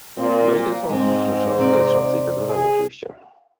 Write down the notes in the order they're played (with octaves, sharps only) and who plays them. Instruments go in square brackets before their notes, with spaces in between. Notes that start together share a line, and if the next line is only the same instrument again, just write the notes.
[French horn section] A#2 [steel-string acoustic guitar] C4
[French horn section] G#2 [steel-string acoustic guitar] G#3 C4
[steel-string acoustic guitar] C3 C4 D5
[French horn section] G#4